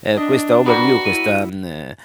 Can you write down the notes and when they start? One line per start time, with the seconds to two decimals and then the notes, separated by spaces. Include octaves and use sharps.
0.17 D4 D#5
0.66 G3 A#3 B3 F#4
1.05 E4 D#7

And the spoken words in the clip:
questa overview, questa mh,